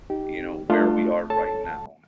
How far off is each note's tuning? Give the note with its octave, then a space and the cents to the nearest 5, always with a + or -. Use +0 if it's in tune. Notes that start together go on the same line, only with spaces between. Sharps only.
D#4 +0 G4 -20
A3 +0 D4 +35 F4 +0
A4 -15 C#5 +0 A5 +0